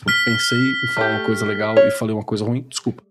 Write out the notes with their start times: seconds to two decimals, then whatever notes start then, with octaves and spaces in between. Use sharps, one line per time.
0.08 F6 B6
0.97 A3 G4
1.77 C#5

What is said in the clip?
Eu pensei em falar uma coisa legal e falei uma coisa ruim, desculpa.